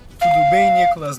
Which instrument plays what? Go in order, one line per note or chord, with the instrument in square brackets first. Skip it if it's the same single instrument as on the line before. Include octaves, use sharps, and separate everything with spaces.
[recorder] F5